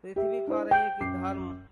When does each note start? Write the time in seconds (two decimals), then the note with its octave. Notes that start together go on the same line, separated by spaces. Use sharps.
0.16 G4 E5
0.47 D4 E4 C5
0.71 G5 G6
1.00 F#2 D6 C7